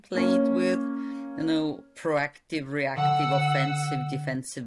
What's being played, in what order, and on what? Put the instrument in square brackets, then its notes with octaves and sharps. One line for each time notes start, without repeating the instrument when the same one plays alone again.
[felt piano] A#3 C#4
[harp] D3 [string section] F#5 E6